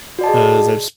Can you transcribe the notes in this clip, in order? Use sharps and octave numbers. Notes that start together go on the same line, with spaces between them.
F#4 G#4 D5 D#5 A5